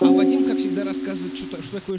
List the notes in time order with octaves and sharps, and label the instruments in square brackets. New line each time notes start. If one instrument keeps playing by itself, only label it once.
[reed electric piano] C4 C#4 F#4